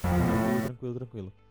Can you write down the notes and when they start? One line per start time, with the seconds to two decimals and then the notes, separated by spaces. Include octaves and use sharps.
0.04 F2
0.12 F3
0.20 B2
0.28 A2